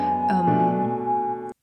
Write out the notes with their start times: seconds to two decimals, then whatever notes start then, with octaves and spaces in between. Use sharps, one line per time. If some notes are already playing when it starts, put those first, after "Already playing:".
Already playing: F#2 G#3 B3 D4 G#5
0.47 B2 A3 D4